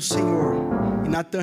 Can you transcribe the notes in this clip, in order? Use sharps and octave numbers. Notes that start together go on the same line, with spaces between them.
A2 F3 A3 D4
D2 D3 F3 C4
A#1 A2 G3 A#3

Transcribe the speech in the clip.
Senhor. E Natã